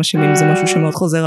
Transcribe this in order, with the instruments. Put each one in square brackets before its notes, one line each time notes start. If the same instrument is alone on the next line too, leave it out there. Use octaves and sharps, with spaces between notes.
[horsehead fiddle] G3 F#4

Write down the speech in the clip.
אשמים זה משהו שמאוד חוזר